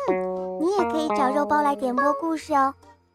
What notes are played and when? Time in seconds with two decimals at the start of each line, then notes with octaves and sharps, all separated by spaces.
0.08 F#3
0.79 A#3
1.10 G#3
1.98 C#5